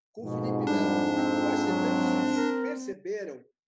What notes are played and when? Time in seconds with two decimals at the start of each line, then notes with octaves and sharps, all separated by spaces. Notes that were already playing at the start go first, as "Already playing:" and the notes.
0.21 F2 G#2 B2
0.67 G3 D4
1.16 C4
1.67 F#3 C4
2.36 A#4